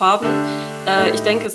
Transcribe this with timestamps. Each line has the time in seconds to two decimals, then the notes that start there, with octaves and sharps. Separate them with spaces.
0.22 D3 A3 D4 G4
0.97 A2 A3 D#4 G4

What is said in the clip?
haben. Äh, ich denke, es